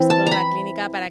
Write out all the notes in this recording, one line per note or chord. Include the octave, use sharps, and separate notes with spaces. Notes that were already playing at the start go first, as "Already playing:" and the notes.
Already playing: E3 C4
A5
A#5 B5